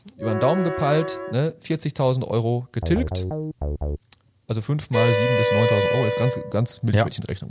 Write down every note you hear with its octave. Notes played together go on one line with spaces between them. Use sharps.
E4 F#4 C#5
E2
D#2
F#2
D#3
D2
D2
B4 D5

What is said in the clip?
über den Daumen gepeilt ne, 40.000 Euro getilgt. Also 5 mal 7 bis 9.000 Euro ist ganz, ganz Milchmädchenrechnung.